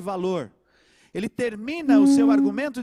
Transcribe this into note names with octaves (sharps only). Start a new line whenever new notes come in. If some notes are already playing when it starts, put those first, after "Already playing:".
C#4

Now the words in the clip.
valor. Ele termina o seu argumento